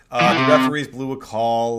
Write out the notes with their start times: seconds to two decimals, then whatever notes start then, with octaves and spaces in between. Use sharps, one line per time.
0.21 E3
0.26 G2
0.31 E3
0.37 C3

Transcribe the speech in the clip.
Uh, the referees blew a call.